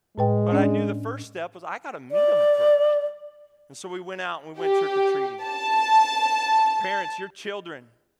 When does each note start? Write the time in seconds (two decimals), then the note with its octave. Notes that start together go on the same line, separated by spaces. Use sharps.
0.18 A2 G#3 B4 G5
0.52 C#4 D4 D5
2.11 D5
4.59 G4
5.43 A5